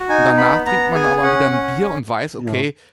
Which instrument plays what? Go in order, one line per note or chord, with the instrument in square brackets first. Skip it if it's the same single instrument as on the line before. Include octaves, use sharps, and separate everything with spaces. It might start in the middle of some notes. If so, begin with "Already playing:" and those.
Already playing: [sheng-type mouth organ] F#4
D#4 G#5
B3 B5
B3 A#5
G#4 G#5
C#4 F#5
C#4
C#4